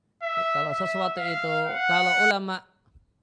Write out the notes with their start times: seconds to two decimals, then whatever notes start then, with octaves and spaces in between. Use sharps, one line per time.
0.22 E5
0.70 E5
1.17 F5
1.65 F#5